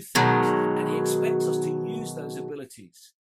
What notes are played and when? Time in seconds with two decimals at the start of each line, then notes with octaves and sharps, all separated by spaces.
0.15 B2 D#3 F#3 G#3